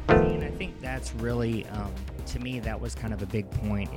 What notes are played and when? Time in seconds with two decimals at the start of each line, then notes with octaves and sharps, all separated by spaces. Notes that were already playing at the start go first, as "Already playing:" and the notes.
0.09 D#3 F3 A3 B3